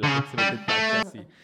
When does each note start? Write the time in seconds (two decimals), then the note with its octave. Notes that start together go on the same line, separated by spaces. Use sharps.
0.04 D3
0.08 C#3
0.38 G3
0.69 A3